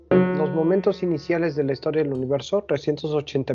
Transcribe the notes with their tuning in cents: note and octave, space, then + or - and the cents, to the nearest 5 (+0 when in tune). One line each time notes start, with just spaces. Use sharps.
F#3 -25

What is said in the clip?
los momentos iniciales de la historia del universo, 380